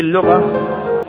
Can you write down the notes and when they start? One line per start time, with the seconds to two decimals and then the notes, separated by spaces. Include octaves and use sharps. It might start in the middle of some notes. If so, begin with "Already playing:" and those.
0.23 D2 C#3 E3 G#3 D5
0.54 C5
0.86 A#4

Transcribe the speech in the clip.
اللغة